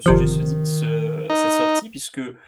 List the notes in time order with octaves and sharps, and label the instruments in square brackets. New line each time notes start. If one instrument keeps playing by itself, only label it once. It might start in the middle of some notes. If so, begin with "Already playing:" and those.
[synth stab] G1 C3 F3 [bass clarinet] D#3
[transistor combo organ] D#4